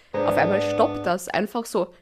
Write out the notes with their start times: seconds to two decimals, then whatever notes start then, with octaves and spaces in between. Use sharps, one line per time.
0.14 G#2 B3 D4 G#4 C5 D5 A#5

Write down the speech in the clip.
Auf einmal stoppt das einfach so.